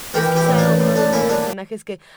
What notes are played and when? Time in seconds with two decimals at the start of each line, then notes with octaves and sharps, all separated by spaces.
0.14 E3 G4 A#4
0.36 E4 G4
0.47 A1
0.58 D4
0.80 A2
0.96 D4
1.13 A#3 C#4 E4
1.29 D4